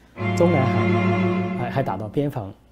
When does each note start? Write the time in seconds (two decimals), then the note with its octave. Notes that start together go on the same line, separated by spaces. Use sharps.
0.15 G#2 F#3 A3 F4 F5